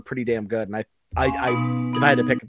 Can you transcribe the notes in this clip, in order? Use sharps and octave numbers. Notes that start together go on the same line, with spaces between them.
C#4 F5 G#5 C6 C#6
B2 B3 D#4 B4
B3 D#4 G#6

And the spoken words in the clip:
pretty damn good, and I I, I if I had to pick